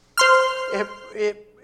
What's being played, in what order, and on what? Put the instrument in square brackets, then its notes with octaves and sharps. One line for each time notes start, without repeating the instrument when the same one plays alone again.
[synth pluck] C5 C6 F6